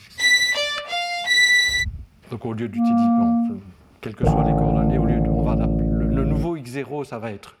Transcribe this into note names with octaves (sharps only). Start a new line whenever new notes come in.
B6
D5
F5
B6
A#3
A1 D3 D#3